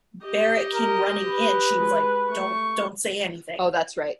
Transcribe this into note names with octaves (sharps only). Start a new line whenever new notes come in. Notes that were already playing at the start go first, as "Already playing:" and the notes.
G4 D#5
A#4
B4
G#3
A3 C#6